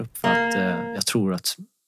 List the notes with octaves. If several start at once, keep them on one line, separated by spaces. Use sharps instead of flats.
A#3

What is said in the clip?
upp för att eh, jag tror att